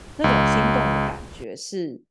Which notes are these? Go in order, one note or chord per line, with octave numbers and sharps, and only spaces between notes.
C#2